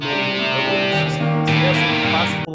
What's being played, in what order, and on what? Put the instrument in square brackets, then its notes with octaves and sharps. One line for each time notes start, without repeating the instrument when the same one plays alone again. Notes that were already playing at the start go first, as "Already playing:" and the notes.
Already playing: [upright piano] A2 [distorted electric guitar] C3
[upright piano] G3 D4
A2
G3 D4
D#2
D#3 A#3
[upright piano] D#2 [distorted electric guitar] A2
[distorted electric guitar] A2 [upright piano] D#3 A#3
[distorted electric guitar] C3
[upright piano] G2 [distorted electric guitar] A#2
[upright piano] D#3